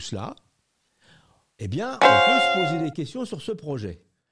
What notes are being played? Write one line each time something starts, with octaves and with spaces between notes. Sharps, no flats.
C#4 F#4 C5 F5